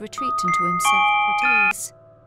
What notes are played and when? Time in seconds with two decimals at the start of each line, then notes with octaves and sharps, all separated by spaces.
0.18 D#6
0.45 D#6 C7
0.84 G#5 C#6 D7 G7
1.42 F6 A6 D#7